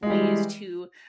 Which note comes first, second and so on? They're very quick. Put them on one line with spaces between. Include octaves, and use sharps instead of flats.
G#3 E3 G3